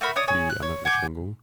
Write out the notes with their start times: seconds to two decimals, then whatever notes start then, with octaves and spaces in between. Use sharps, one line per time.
0.01 A3 F#4 A#4 B5
0.16 D4 C#5 D#6
0.28 G#4 C#5
0.50 F#6
0.62 C#5
0.85 F#5 G#5 D6 G6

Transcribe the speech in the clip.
Wie andere Beschränkungen.